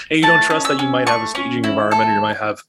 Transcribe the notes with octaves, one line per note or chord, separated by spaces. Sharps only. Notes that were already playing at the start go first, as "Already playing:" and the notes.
A3 A5
C#4
E6
C#4
A3 C#6
C#4
E4
A4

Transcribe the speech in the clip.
And you don't trust that you might have a staging environment or you might have